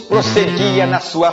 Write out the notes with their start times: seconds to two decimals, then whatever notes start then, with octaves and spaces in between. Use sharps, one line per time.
0.13 C3
0.25 A2
0.36 F3
0.47 F3
0.59 C3